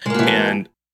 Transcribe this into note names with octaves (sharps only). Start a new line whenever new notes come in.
E3 G#3 A#3 F#4 A4